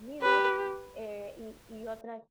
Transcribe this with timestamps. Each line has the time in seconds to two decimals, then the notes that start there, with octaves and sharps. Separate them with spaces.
0.22 G4 B4